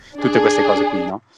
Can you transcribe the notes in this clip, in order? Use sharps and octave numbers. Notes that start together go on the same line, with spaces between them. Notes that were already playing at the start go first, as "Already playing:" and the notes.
D4 G#4